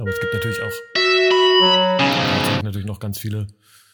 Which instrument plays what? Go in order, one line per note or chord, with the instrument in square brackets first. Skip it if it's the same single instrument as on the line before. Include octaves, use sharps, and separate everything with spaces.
[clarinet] A#4
[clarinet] F#4 [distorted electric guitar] E5
[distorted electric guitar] B5
[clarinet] F#3
[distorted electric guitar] B1 C#3 [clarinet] C#4
[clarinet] F3